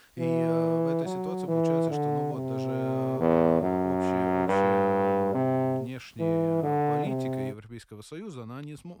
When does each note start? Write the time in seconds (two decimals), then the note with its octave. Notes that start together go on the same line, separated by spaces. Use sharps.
0.19 E3
1.05 F#3
1.48 E3
1.91 D3
2.34 C3
3.20 E2
3.62 F#2
4.48 G2
5.34 C3
6.19 E3
6.62 D3
7.06 C3